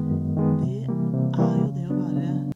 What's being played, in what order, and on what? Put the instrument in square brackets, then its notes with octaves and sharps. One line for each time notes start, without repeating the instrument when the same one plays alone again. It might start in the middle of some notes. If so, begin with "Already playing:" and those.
Already playing: [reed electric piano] F#2 D#3 G#3 B3
F#2
D#3 G#3 B3
C3
E3 G3 A#3
C3
E3 G3 A#3
C#3
F#3 B3 D4
C#3